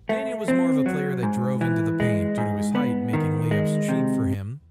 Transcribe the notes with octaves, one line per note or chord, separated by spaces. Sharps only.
A3
C4
F#3
G#2
E3
G#3
G#2
B3
D#3
G#3
C3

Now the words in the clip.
Daniel was more of a player that drove into the paint due to his height, making layups cheap for him.